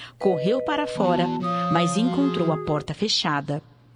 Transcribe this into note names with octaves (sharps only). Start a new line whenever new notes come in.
B4 D#5
E2 B3 F#4 A5
F3 C#5 F5 D#6
F#4 F5
G#4